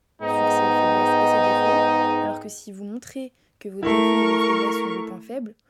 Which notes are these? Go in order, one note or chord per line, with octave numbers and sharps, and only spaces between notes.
G#2 G#3 B3 D#4 G5
A3 E4 A#4 C#6